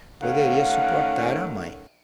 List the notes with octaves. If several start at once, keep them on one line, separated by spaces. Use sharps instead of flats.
D#3 A3 C#4 F5 F#5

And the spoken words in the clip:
poderia suportar a mãe,